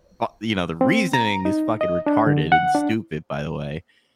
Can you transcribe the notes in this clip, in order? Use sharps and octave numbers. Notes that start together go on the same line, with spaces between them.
C4
A#5
D#4
D#5
D4
D3
F#5
D4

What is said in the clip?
you know the reasoning is fucking retarded and stupid by the way